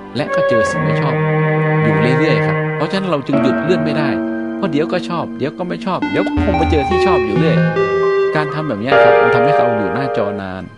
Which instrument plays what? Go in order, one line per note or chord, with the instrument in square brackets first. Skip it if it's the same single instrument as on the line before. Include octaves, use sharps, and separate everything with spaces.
[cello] C#5
D#3
[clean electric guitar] A#3 E4 C#5 E5
[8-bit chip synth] D4
E2
G5
F#4
E3
G4
[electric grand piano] G4 G#4 A#4 D5 F5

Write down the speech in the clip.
และก็เจอสิ่งไม่ชอบอยู่เรื่อยๆครับ เพราะฉะนั้นเราจึงหยุดเลื่อนไม่ได้เพราะเดี๋ยวก็ชอบ เดี๋ยวก็ไม่ชอบ เดี๋ยวก็คงไปเจอที่ชอบอยู่เรื่อยการทำแบบเนี้ยครับ มันทำให้เราอยู่หน้าจอนาน